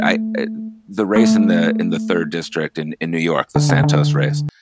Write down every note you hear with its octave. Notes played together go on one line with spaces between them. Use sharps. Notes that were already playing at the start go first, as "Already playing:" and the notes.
Already playing: A3
A3
D3
C#3
D3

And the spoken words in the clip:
I uh, the race in the in the third district in, in New York, the Santos race,